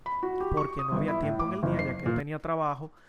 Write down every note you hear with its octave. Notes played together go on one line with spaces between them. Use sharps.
B5
F#4
G4
C#6
D#6
G1
E4
A2
D6
F#1
C7
A#2